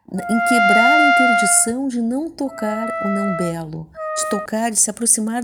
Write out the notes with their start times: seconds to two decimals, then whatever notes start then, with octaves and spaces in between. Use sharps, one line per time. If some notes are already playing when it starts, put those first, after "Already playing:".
0.18 F5
2.45 E5
3.97 D#5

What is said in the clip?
em quebrar a interdição de não tocar o não belo, de tocar, de se aproximar